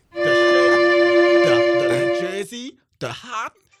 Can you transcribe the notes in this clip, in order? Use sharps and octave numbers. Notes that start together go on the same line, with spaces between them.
F4 D5